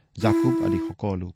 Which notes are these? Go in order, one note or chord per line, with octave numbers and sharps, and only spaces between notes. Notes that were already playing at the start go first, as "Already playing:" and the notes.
E4